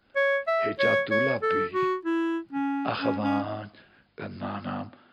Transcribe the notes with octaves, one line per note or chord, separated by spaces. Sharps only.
C#5
E5
C#5
C#5
A4
F#4
E4
C#4
C#4
C#4